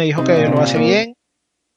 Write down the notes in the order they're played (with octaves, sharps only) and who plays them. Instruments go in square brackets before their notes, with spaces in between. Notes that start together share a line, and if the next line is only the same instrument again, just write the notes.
[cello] C3 [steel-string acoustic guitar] D#4
[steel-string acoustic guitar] A#2
[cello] C3
[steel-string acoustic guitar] A#2
A#3